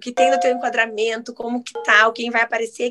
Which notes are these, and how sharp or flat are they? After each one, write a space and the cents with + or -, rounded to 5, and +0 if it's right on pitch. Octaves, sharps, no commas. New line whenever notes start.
C5 +0 F5 +35
A#4 +0 G#5 +35